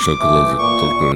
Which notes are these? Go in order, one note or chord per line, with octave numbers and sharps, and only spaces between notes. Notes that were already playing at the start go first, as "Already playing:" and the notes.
Already playing: D6
E3 A3
A#2 C#6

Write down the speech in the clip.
sökudólkur